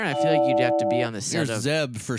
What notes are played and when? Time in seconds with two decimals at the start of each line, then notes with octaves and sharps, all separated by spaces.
0.11 E4 D5 F#5 A5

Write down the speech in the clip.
And I feel like you'd have to be on the set There's of Zeb for